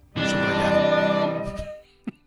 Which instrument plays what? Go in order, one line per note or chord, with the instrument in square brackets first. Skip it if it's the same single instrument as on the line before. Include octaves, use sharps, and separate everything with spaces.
[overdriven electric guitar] C3 E3 [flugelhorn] G3 [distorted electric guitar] D4 [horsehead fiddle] D#5